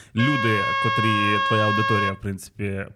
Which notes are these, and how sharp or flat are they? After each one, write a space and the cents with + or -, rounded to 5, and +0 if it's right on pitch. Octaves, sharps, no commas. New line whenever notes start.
C#5 -30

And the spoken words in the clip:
Люди, котрі твоя аудиторія, в принципі,